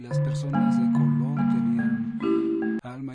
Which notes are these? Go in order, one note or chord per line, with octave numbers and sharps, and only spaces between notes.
D3
G3 A#3
D3
G3 A#3
A3
C#4 E4 G4
A3